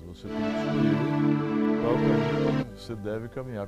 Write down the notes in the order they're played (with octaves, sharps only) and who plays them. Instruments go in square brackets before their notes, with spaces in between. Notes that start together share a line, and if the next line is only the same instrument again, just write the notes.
[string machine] D3 A3 D4 E4
A#4
D3 A3 C4